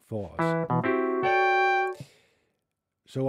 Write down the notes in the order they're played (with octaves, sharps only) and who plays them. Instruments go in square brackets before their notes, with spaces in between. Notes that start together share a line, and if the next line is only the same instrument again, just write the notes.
[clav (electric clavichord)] E3 E4 [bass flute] B4
[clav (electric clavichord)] B2 [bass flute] E3
[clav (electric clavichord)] C4 E4 G4 [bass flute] F#4
[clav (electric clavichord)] A4 C#5 D5 [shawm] G5